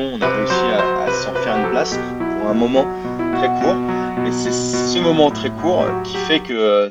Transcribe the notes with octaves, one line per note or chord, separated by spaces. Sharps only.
C3 B4
F#3 C5
F#3 C5
C3 B4
C3 B4
F#4
G4
F#3 A4
B2 G4
F#3 E4
B2
F#3
B2
E4
B2 F#4
B2
F#3
B2
B2
B2
F#3
A2
A2
G4
F#3 F#4
F#3 G4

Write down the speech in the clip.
on a réussi à, à s'en faire une place pour un moment très court. Mais c'est ce moment très court qui fait que euh,